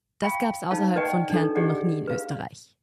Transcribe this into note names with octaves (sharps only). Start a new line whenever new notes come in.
F5 G5 B5 C#6
D#4 C5 F5 A5
B4 D5 D#5 F#5 G5 C#6
D4 D#4 A4
G4 G#4 D5 D#5 F#5
B4 F5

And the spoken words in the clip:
das gab's außerhalb von Kärnten noch nie in Österreich.